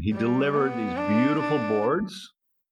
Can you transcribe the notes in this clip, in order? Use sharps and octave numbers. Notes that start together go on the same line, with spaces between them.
G3
B3
D4
D4